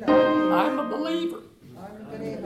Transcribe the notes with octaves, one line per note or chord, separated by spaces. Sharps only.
D#4 C5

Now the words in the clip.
I'm a believer.